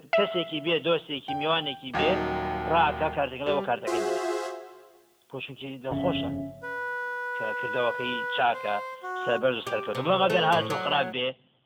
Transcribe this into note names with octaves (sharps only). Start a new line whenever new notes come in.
E5
G5
D#1 D#2 F#3 D#4
G3
F4 F#4 G#4 C5 E5
G1 F2 C#3 C#4 E5
B4
C5
F#4
G4
C3
A3
A2
F#3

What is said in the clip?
کەسێکی بێ دۆستێکی میوانێکی بێ ڕاکە کارتەکەڵەوە کارتەکەی منە پۆشنکی دڵخۆشە کە کردەوەکەی چاکە سەبەرز و سەرکەوت بڵام ئەگەر هات و خراپ بێ